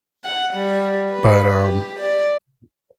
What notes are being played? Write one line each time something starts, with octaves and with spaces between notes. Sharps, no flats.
F#5
G3
B4
G4
D5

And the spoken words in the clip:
But um